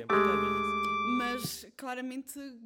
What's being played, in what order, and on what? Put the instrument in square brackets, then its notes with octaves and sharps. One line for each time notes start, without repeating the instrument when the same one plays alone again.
[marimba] D2 G4 [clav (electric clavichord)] G#3 A3 [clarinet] D6